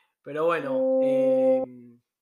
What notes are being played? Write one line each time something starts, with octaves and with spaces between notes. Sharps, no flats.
C4